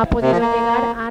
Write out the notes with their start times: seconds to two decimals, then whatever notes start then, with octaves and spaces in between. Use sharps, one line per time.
0.22 C3
0.31 F3
0.41 A#3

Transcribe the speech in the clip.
ha podido llegar a